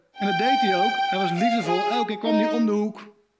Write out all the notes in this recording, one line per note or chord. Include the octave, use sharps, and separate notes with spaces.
G5
F5
G#4
D#4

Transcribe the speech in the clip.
En dat deed hij ook. Hij was liefdevol. Elke keer kwam hij om de hoek.